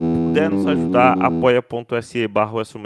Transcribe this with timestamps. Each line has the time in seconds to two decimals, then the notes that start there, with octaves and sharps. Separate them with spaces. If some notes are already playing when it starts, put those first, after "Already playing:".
Already playing: E2
0.37 G2
0.50 G2
0.63 F#2
0.75 E2
0.88 F#2
1.02 F#2
1.14 F#2
1.28 E2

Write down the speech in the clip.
puder nos ajudar, apoia.se barra